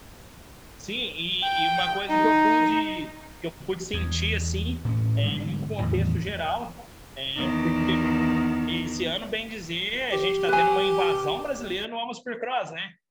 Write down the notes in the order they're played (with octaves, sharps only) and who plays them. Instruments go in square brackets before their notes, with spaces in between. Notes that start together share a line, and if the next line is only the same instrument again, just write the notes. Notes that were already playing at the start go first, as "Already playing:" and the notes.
[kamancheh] G5
D#4
[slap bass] E2
A2 C#4
G#2 D3 G3
E2 A2 D#3 E3
[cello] E2 D#3
[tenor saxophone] G4
[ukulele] B4 G#5